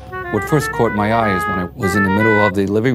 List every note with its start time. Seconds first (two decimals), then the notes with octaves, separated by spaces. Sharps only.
0.12 F#4
0.24 F4
0.36 G4
0.48 G#4
0.61 A4
0.73 A#4
0.85 B4
0.97 A#4
1.09 A#4
1.22 G#4
1.82 G4
1.95 A4
2.07 A#4
2.19 B4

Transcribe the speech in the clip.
What first caught my eye is when I was in the middle of the living